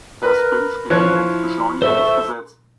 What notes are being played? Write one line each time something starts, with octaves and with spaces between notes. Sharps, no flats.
A#4 B4
F3 E4 C#5 F#6
A4 C5 E5 C#6